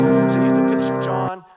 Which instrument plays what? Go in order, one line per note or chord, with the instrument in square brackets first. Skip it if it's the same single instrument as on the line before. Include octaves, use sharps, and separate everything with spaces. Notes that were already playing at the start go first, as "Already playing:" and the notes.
Already playing: [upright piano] C3 E3 G3 C4 A#4